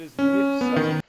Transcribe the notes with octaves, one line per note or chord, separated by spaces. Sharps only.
C#4
B3
D#3